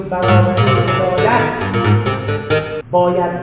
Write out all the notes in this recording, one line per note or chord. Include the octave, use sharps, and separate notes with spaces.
A#2
G#2
A#2
C3
A#2
C3
D3
D3
D#3
G2
A#2
G#2
C3
D3
D#3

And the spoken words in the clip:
برابری و عدالت باید